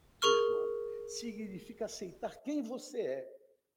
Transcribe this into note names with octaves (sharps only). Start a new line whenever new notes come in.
G#4 A#4 C#6 F6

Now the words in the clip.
diz Joana, significa aceitar quem você é.